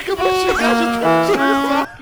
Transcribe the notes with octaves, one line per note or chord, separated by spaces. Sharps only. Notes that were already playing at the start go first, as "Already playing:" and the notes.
F#4
A#3
E3
C#4